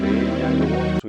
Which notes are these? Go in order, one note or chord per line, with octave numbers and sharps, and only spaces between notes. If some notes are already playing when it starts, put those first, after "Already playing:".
Already playing: D#2 D#3 G3 C4 E4
C4 E4
D#2 D#3 F#3 D#4 F#4